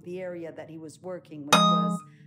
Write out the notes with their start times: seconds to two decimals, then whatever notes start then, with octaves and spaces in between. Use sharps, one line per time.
1.53 F3 G#3 D#5 D#6